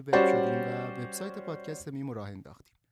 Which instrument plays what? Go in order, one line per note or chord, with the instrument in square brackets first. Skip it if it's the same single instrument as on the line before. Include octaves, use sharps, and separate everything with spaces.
[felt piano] G3 C#4 F#4 C5 D5